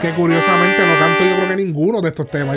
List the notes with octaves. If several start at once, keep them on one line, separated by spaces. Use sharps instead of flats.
D4 G4